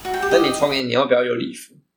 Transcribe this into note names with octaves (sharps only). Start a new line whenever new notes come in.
F#4
G5
G4
D#5